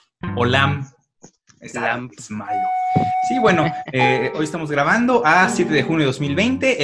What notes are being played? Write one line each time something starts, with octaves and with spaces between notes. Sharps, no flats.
G2 F3
F#5
G4 A4 G#5 A#5
B2 G3 G#3 A#3 F#4 G4
F#2 F3